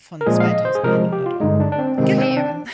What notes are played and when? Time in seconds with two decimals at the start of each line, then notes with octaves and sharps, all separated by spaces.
0.21 A#4
0.26 A#2 F3 G#3 G#4
0.40 F5
0.45 D#5
0.65 C5
0.75 G#4
0.83 C3 F3 G#3 A#4
1.13 G4
1.26 F4
1.40 G2 D3 G#3 D#4
1.60 D4
1.72 D4
1.79 C4
1.98 C3 D#3 G#3 C4
2.18 C4
2.31 C4
2.37 D4